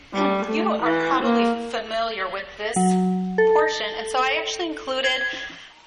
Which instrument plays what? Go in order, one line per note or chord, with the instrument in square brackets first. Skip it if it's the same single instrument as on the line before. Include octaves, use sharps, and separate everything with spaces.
[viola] G3
A3
E3
A#3
[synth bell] F#3
A4
G#6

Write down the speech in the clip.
you are probably familiar with this portion. And so I actually included